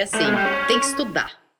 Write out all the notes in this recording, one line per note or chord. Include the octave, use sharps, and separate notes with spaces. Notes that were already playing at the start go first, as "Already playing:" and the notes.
A3
G#3
G3
C#4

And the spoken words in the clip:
assim: tem que estudar.